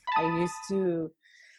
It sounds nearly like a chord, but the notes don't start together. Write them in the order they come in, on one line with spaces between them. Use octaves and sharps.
B5 A5 D#6